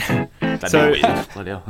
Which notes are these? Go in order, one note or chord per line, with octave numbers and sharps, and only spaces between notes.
C#3 F#3 B3 E4 G#4
E3 A3 C4
G3 A#3 D#4 G#4
C#3 F3 A3 D4 G4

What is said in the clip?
That'd So- be weird.